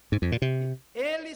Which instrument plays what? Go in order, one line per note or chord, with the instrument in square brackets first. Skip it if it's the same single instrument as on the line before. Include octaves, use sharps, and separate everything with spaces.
[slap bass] G#2
F2
A#2
C3